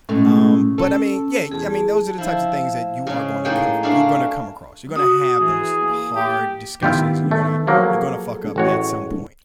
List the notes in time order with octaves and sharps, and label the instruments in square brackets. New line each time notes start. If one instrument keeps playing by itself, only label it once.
[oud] A2 G#3 A3 [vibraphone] C#4
[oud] A4
[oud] E2 [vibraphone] G#4 A5
[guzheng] F3 E4
C#3 G#3
A2 A#3 D#4 G#4 F#5 G5
A3 D4 F#4 G#4 A#4 F5
[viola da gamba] F#4 [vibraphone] D#6
[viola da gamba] E3 [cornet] G#4
[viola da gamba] A#3
[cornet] G4
[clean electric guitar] D#3 B3 [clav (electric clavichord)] E4 F4 G4
[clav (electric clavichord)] A3
[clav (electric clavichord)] F3 F#3 A#3 [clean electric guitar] G#4 A4
[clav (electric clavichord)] A1 F#4 C#5